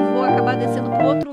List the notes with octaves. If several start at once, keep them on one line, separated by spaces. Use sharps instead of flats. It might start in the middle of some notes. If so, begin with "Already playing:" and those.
Already playing: G3 D4 G5
F#5
A#2 G5
A#3
F5
D#3 E5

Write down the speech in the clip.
vou acabar descendo para o outro